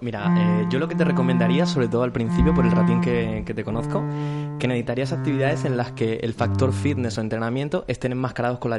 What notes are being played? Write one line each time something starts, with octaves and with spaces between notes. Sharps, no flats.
F3
F3
F3
D3
C3
G2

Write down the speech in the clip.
Mira, eh, yo lo que te recomendaría, sobre todo al principio, por el ratín que, que te conozco, que necesitarías actividades en las que el factor fitness o entrenamiento estén enmascarados con la